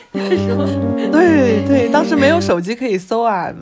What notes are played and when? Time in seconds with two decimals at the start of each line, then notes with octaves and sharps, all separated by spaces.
0.14 G3
0.37 G2
0.59 C#4
0.82 A#3
1.05 G3
1.27 G2
1.49 C#4
1.72 A#3
1.94 G3
2.18 G2